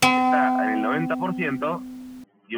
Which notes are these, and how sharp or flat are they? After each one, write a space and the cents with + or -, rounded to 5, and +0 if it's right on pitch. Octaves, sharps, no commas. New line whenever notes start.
C4 -45